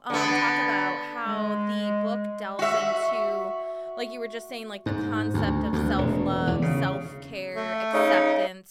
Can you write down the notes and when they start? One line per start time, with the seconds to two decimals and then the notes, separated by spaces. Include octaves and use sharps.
0.10 D3 B3
1.26 G#3
2.59 F#4 E5
4.86 G#2
5.34 D2
5.73 D2
5.98 E1
6.47 E2
6.62 C#3
7.54 A3
7.94 C#3 D#4